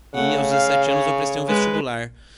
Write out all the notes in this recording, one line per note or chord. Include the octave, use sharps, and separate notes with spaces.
C#3 A3 F#5
F5
C#5
G#3 B4